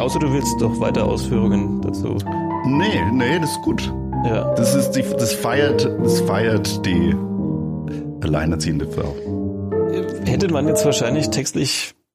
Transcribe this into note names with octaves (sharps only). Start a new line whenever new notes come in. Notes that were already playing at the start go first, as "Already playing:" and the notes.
Already playing: C2
A#5
A#2
C2
G3
G2
E3 A5
B5
G2 A#5
A#5
E3 A5
C2
C3 G#5
D5
C5
G3 C#5
C5
G#3 C#5
G#2
A4
A#4
F3 A#4
G#2
G3
D#2
D3
D#2
G#3
G2
E3 A4
G2
A3 D#5
A2